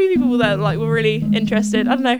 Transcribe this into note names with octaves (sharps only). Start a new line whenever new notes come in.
B3
D#3
D#3
D#3
G#3
G#3
B3